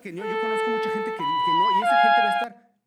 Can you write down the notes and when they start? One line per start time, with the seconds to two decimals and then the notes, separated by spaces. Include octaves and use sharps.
0.21 A4
1.21 B5
1.84 F5 G#5